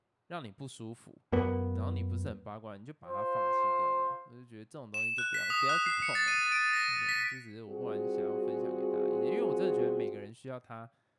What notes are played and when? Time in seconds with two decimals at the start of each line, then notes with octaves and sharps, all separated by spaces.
1.32 F#2 A#3 B3
3.05 F4 C5
4.94 E7
5.18 F#6
5.34 B6
5.50 D#6
5.69 F#6
5.86 C7
6.02 C#7
6.15 A6
6.28 D#7
6.52 D7
6.73 A#6
7.09 B6
7.69 G3 C4 F4 F#4 G#4